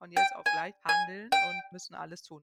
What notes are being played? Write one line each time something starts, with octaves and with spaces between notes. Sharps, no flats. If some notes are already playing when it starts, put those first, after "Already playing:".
G5
G#5
G#5
G5